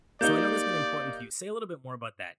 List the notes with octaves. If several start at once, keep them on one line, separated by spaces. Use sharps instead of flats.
A#3 D#4 G4 D5 G6 G7